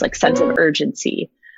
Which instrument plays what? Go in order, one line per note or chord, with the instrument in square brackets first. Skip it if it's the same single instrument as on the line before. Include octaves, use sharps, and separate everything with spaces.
[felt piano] B3 [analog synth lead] C5
[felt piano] B3 C#4 [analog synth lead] C#5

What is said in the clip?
like sense of urgency.